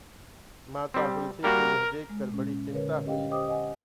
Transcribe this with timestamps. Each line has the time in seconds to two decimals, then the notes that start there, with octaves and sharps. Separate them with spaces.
0.94 G3 C4
1.44 G3 A#3 F#4 A#4
2.09 G#3
2.29 A#2 G#3 C#4
2.72 D3 A#4 B4 C#5
3.05 C#4 G4 D#5 F5 G5
3.31 G4 C5 D#5 G5 D6 D#6
3.48 D#5 F#5 G#5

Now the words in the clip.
माता हुलसी को यह देखकर बड़ी चिंता हुई।